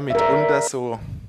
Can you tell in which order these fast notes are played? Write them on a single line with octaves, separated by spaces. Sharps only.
E5 A#4 D5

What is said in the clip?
mitunter so